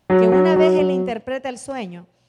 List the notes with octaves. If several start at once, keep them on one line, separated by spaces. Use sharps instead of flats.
F#3
F#3
F#3
F#3